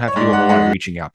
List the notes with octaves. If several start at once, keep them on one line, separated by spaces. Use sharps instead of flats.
C#5
G#2 D5
F#5
G#3 F#5